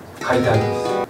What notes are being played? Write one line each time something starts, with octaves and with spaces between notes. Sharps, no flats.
A4
B2 A#4
G4
G#4
B3
G3 F#4